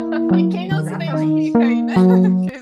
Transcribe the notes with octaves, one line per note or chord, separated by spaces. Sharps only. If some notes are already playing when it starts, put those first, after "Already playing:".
Already playing: A#3 E4
F#3
D#3
D#4
A#3
F#3